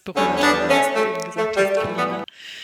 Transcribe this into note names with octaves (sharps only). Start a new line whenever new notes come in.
E2 D3 G3 A3 C#4
C#4
B3 D4
A3 C#4
A3
A3
G3
A2 E3 G3 A3
G3 B3